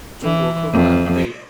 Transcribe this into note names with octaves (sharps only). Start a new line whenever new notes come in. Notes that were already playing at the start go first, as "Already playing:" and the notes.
E3
F2